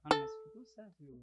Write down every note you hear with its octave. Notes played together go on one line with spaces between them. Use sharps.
A4